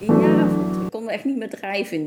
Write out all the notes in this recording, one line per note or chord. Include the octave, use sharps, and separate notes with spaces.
E3 F#3 A3 D4